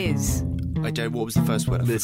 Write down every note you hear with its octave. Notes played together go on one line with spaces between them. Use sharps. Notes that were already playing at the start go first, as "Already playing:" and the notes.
G#2 C#3
A#1 E2 C3
D#3
C3 E3 A#3
B2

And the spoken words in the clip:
it is? I don't. What was the first word? I've This.